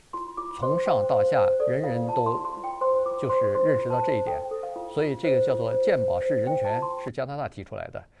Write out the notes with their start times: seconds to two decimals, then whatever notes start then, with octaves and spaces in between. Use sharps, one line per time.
0.13 F4 C6
0.37 F4 D6
0.62 C5 C6
0.86 C5 G5
1.10 C5 F5
1.35 C5
1.60 A4 D5
1.84 F4 F5
2.08 F4 A5
2.26 C6
2.32 F4
2.45 C6
2.57 F4
2.64 G5
2.81 C5 C6
3.06 F4 D6
3.29 C5 C6
3.55 C5 C6
3.78 F4
3.90 A5
4.03 C5
4.27 A4 G5
4.51 A4
4.63 F5
4.76 F4
5.00 F4
5.24 C5
5.50 F4
5.73 C5
5.98 C5
6.22 C5
6.47 C5 G5
6.65 A5
6.71 F4
6.82 C6